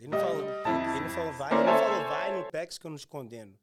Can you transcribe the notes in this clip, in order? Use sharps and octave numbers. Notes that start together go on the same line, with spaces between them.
G3 D#5
F2 E4 A5
A#3 C#4 E4 A#4 C5 D5
A4 C5 C#5 E5 G#5 A5